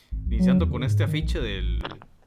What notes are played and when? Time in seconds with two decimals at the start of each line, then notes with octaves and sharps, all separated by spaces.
0.12 G#1
0.26 B1
0.39 F#3
0.59 E2
0.70 D3
0.87 G#2
1.07 D#3
1.22 A#1
1.36 G#1
1.57 A1